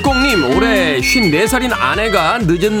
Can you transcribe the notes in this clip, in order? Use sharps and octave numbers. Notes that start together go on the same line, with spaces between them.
F6
C4
C#7
A4
D5
E5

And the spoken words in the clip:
이은경님, 올해 54살인 아내가 늦은